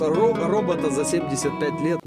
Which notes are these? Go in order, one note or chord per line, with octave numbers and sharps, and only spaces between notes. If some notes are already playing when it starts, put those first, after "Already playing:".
Already playing: D#2 C#3 F#3
A3
G#3
B3
D#4
C#4
D#4
F#4
E2 D#3 F#3 E4